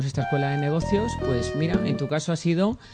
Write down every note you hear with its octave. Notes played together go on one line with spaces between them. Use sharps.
F5 G5
E1 D5 A#5
F#4 D#5
A2 F#3 A3 D5